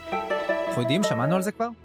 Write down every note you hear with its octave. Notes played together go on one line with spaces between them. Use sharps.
A4 G5
A4 D5
E4 D5
E4
E4
A4 D#5
C#4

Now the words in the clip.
אנחנו יודעים, שמענו על זה כבר?